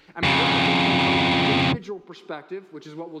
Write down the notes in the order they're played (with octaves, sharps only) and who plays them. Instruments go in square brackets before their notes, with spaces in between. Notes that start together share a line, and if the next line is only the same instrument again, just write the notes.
[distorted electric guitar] F2 C#3